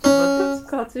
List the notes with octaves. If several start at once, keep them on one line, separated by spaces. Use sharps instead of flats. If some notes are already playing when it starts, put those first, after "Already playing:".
C#4